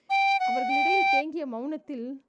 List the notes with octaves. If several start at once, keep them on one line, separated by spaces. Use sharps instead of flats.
G5
F#5
G5